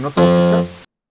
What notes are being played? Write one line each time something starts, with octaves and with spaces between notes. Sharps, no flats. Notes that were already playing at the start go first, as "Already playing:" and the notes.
F2